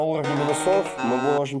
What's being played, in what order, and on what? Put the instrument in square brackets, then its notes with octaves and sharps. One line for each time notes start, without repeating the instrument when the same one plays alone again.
[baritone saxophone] D#3 [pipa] B3
[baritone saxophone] C3 [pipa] A3
[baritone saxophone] D#3 [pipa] G3
[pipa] F#3
E3
F#3
[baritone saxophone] C3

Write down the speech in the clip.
уровне минусов мы можем